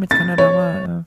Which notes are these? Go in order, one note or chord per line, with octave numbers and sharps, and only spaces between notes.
A6
C#5